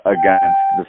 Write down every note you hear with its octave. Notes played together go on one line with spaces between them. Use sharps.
G5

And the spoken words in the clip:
against the